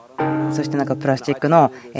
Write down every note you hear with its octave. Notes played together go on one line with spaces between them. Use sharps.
C#3 D#4 A#4 G5 A5 B5